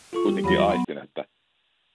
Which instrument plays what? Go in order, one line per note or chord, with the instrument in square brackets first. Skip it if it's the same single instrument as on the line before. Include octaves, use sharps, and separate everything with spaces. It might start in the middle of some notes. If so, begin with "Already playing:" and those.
[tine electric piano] F4 A4 C#6
G3 G4
[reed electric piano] E2 F#3 F4 [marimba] B5 A#6
[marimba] F#3 B3 [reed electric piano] C6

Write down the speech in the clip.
kuitenkin aistin, että